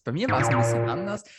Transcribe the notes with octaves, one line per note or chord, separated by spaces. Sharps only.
G#2
A#2
A#2